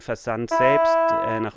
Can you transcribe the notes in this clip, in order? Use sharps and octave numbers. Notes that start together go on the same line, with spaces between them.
E4